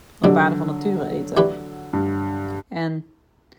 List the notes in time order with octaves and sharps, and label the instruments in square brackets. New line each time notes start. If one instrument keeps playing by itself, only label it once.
[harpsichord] B2 G3 D4 [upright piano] D3 F#3
[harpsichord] E3 A3 D4 G4 B4
[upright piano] G2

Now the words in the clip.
wat paarden van nature eten. En